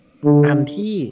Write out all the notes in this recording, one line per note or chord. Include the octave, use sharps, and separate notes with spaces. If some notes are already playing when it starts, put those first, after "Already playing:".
D3